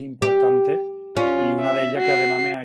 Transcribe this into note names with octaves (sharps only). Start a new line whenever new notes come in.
G4
C#4 F4
E5
F#4 C7